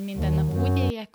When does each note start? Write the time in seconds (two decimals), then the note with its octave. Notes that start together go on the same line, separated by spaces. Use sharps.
0.17 D#2
0.51 F#2